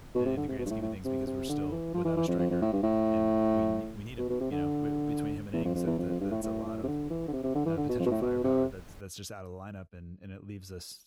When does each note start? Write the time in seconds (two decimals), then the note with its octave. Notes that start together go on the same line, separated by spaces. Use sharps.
0.15 B2
0.26 C3
0.37 D3
0.48 C3
0.59 B2
0.66 G2
0.70 A2
0.82 A2
1.05 C3
1.27 C3
1.49 D3
1.72 E3
1.94 F3
2.05 E3
2.17 E3
2.28 F2
2.39 F2
2.50 F2
2.62 A2
2.73 G2
2.83 A2
4.18 B2
4.30 B2
4.41 C3
4.51 D3
5.53 E2
5.65 F2
5.75 F2
5.87 E2
5.98 F2
6.09 F2
6.20 G2
6.31 A2
6.43 A2
6.66 A2
6.83 C3
6.88 D3
7.10 E3
7.28 D3
7.33 C3
7.43 C3
7.55 D3
7.66 E3
7.77 D3
7.89 B2
8.00 F2
8.06 B2
8.11 A2
8.22 B2
8.44 C3